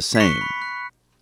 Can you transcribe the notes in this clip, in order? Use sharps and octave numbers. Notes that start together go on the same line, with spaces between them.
B6
C#6 F#6 C#7
B5
F#6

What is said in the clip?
same.